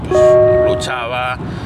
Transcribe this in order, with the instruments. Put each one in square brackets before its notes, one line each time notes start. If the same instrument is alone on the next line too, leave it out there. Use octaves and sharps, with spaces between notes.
[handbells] F#4 D#5